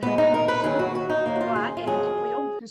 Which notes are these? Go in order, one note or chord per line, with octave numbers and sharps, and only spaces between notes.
A#2 G#3 B3
D#4
A#4
B4
D#2 D#3 F#3 G#4
F#4
F#4
D#4
D#2 D#3 F#3 A#3
F#4
F4
G#4
F4
F2 D#3 F#3 G#4